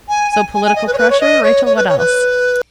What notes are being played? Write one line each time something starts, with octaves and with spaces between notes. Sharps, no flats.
G#5
G#5
G#5
G#5
D#5
B4
C#5
B4
C#5
D#5
C#5
C#5
B4
C#5
B4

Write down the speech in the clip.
So political pressure, Rachel, what else?